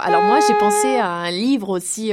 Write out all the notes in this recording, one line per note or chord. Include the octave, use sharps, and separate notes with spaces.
G#4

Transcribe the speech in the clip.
Alors moi, j'ai pensé à un livre aussi.